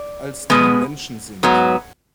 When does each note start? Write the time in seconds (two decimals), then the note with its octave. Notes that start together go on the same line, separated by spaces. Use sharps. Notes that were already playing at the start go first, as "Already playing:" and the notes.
Already playing: D5
0.50 B2 G#3 B3
1.43 G#2 F#3 B3